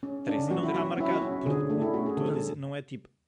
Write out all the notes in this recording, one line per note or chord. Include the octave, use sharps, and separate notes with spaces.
C#4
C#4 D4
F#3 F#4
E4
F#3 F#4
C#4 E4
F#4
C#4
D3 G#4
A3 D4
E4
C#4 F#4
G#4
D3 A4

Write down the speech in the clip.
3 Mas em não 3. está marcado. Por, estou a Não. dizer, não é tipo,